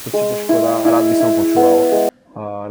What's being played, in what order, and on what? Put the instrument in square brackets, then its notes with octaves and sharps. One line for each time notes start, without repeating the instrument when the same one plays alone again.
[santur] G#3
E4
E4
E4
B3
G#3